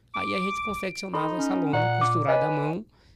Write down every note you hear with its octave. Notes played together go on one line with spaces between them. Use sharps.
D6 D7
D#4 A4 B5 C6
C#4
A#2 D5 F#5 A#5
D6
B4 C#5 D#5 G#5